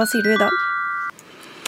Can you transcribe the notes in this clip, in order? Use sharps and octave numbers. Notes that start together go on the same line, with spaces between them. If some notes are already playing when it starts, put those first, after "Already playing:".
F#6
G6
B6
D6
F6